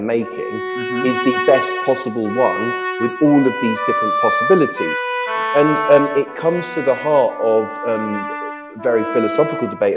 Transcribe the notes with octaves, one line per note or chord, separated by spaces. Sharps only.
F#4
F#4
B4
D5
B4
A3
B3
D4
E4